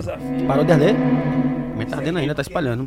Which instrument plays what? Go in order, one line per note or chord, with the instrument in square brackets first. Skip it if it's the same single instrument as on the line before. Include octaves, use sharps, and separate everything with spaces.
[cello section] D3 D#3 B3 C4 E4